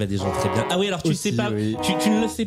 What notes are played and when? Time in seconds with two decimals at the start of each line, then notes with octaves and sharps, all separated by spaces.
0.17 D#2 C#3 F#3
1.73 D#3 B3 D#4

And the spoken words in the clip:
à des gens très bien. Ah oui, alors tu Aussi, sais pas, oui. tu, tu ne le sais